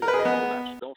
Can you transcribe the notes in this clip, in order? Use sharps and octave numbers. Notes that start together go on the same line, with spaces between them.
A#4
B4
G#4
D#5
B3